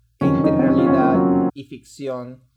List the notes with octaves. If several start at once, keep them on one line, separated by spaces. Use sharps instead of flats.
F#1 F2 C3 D#3 C#4
D#4
C4
C#4
F4
C#4
C4
A#3
F#3